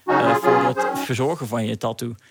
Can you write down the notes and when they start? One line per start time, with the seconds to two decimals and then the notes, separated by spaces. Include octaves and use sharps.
0.08 C#3 F#3 C#4 D#4 F#4
0.25 F4 G#4
0.42 C#3 F#3 C#4 F4 G#4
0.76 D#3 F#3 C#4 G#4 C5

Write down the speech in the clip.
Uh, voor het verzorgen van je tattoo.